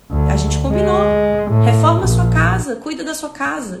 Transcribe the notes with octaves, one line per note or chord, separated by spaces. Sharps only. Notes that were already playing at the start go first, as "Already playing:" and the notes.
D2
G#3
A2
A#1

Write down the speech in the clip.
a gente combinou. Reforma a sua casa, cuida da sua casa.